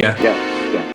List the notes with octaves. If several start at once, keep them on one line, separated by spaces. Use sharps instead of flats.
A#3 C4 D#4 F4 F#4 A4